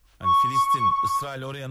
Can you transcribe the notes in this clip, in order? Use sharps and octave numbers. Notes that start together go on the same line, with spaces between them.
C#6